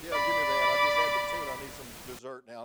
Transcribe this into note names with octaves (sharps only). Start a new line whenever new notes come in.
D5 B5